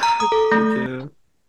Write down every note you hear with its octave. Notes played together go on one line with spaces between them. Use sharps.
A#5
D#6
A4
A3